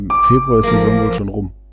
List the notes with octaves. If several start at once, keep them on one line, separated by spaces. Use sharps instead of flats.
D6
F3 A#3 A#4